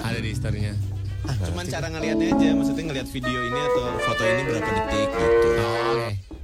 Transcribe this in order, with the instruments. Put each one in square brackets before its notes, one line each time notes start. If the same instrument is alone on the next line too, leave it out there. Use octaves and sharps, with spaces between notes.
[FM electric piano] C2 G2 B2
A3 D4 E4
[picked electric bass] C#4
[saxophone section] D#5
B3
F2
D5
F#3
D#3
A3
C#4
A#2
A#2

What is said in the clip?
Ada di historinya. Cuman cara ngelihatnya aja, maksudnya ngelihat video ini atau foto ini berapa detik gitu. Oh, Oke.